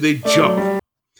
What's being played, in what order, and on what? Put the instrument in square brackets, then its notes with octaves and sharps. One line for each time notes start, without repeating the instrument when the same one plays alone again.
[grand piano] A3 [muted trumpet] D5
[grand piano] F#3
G3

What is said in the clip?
They jump.